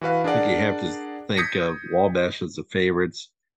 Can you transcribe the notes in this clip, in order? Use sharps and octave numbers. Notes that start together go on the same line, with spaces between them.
E3 F#4 B4 F5
D4 G#4 A#4 D5 F#5
D#6 G6 G#6 A#6 B6 C#7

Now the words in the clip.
think you have to think of Wabash as the favorites.